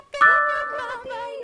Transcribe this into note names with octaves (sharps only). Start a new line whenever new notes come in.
D6 E6 F#6 A6